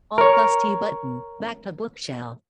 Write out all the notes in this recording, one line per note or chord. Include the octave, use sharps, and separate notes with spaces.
A#4 C#5